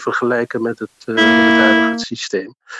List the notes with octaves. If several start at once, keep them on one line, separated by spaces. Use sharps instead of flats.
A#3 E4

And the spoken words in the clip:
vergelijken met het, met het huidige systeem.